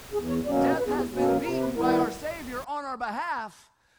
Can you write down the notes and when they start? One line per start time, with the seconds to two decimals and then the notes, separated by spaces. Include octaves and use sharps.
0.13 E2 G#4
0.29 C#5
0.46 B2 F#3 A#3 C#4 D5
0.62 C#5
0.78 E2 B4
0.87 G#4
0.95 G4
1.10 B2 F#3 A#3 C#4
1.22 A4
1.28 A#4
1.43 C3 A#4
1.60 B4
1.76 D#3 G3 B3 E4 A#4